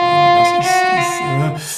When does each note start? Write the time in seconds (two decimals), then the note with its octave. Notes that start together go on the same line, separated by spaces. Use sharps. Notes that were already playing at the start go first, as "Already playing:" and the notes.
Already playing: F4
0.62 F#4
0.97 F4